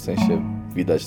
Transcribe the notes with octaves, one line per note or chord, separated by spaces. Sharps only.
F#3 A3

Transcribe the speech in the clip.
sensie, widać